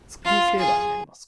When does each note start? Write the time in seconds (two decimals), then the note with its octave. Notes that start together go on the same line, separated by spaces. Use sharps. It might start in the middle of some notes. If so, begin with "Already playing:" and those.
0.25 F4
0.58 G#4